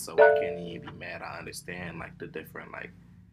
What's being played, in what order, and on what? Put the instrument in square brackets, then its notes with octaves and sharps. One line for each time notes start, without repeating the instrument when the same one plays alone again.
[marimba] A4 D5 E5 F5 A#5 F#6